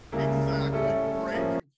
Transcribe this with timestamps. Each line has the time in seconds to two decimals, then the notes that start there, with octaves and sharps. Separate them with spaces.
0.12 C#2 C#3 G3 A#3 E4
0.72 A2 G3 C#4 E4 A4
1.32 A2 F3 A#3 C#4